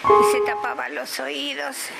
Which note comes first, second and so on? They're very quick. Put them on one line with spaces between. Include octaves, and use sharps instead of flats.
C#6 C6 G#4